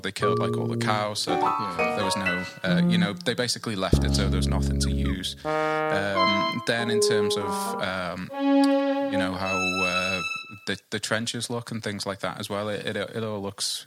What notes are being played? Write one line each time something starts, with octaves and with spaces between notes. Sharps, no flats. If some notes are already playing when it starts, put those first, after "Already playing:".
A#2 G#4
D4 F#4 G5
A5 B5 C#6 D#6 E6
A#3 D#5 F#5 D6 C#7 D#7
C#5 A#5
F#6 B6 E7 F#7
F3
C#2
D#3
E4 C6
G#3
G3
A#3
C#4
E6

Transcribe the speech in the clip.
They killed like all the cows, so that yeah, yeah. there was no, uh, you know, they basically left it so there was nothing to use. Um, then in terms of, um, you know, how uh, the the trenches look and things like that as well, it, it, it all looks,